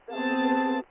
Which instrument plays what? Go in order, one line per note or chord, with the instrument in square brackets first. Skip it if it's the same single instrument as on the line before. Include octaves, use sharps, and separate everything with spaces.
[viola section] B3 C4 G#4 A5